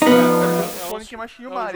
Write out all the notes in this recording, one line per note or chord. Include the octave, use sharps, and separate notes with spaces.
F3 B3 D#4